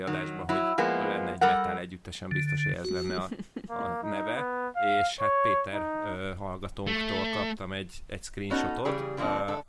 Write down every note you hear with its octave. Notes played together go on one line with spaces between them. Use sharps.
D#3 F#3
F#3 E4
F3 G#3 A#3 B3
G3 A4 A#4 F#5
D3
F#4
A#3
D#4
B3
F5
C#5
D#4
A3
B3 C#4 D#4 F#4 A4
C#3 E3 G3 G4 G#4
D3 F3 A#3 C4 D4
D3 A4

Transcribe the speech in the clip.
adásban, hogy lenne egy metal együttesen biztos, hogy ez lenne a, a neve, és hát Péter uh, hallgatónktól kaptam egy, egy screenshotot, uh,